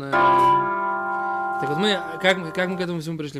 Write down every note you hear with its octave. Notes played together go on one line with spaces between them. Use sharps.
G3 E4 F4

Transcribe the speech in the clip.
э, Так вот мы, как, мы, как мы к этому всему пришли?